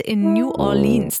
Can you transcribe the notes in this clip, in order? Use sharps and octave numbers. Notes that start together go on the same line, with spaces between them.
E4
C#2